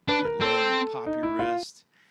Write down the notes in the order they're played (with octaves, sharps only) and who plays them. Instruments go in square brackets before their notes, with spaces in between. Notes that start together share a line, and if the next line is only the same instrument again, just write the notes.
[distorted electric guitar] D4 [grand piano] B4
[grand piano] A#4
[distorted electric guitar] C4 [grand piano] A4
[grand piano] D#4
E4
F4